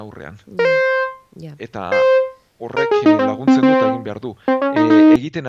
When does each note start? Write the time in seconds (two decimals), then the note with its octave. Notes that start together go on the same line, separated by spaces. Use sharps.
0.59 A#4
0.65 C5
1.92 C5
2.77 A#4
2.91 G#4
3.06 D#4
3.19 C4
3.48 C4
3.63 C4
4.48 C4
4.62 C#4
4.76 D#4
4.90 D#4